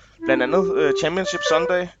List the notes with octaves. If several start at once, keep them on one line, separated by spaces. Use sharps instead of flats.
E4
D4
G4
D5
B4